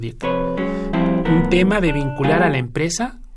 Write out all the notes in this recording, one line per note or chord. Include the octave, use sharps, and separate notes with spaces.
F2 C3 B4 C#5
F#3 G#3 C#4
G2 F3 G3 C4 E4
C2 A2 F3 B3 A#4
D4
G3 A#3 F4 G#4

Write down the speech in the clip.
Dieck. Un tema de vincular a la empresa